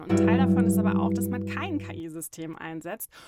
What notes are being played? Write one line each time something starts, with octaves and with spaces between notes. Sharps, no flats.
G2 F#3 G3 E4